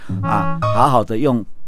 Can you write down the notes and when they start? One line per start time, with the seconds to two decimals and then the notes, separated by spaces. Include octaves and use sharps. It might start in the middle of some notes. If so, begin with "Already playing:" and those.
0.09 G#2 F#3 C#4
0.23 E3 C#4
0.62 A2 D#5 C#6 D#6